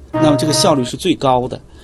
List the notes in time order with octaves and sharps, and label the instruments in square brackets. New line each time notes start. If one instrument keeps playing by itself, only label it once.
[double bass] B2 [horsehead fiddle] D#4
[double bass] C#3 [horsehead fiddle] D#4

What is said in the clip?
那么这个效率是最高的。